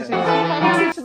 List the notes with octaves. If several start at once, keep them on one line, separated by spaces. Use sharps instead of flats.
F2 F#4
E3 A4 B4
E3
E3 F#3 F4
E4